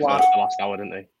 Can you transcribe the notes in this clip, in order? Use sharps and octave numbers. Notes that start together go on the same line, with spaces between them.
F#5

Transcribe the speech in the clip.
Wow. For the last hour, didn't they?